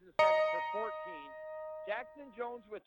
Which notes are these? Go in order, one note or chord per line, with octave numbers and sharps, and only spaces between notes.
D#5 A#5 C#7